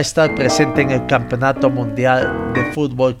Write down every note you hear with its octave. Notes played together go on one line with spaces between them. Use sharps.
E2 A3 C7
D#4 A#4 E5 G5 D6
B1
C#4 D4
E1 C#2 E3 F#6
C#2 G#2 D4 C#6 A#6 D7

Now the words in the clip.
estar presente en el Campeonato Mundial de Fútbol